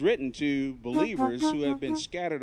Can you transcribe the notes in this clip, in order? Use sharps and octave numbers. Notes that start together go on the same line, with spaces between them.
D#4
C4
D#4
C#4
D#4